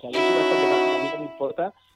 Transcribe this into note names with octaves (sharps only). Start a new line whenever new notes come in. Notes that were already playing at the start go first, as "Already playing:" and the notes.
C#4 D#4 E4 F#4